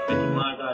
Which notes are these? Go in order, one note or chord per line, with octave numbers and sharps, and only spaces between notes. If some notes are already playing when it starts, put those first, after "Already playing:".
Already playing: C#5 E5
C#3 E3 C#4 B4